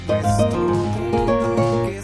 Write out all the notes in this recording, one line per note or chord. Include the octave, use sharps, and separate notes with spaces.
G#2 D#5
G#2 F5
A#3 D#5
F3
G#2
G#2
A#2
A#3 G#4
A#3 C#5
A#2
A#2 C#5
A#3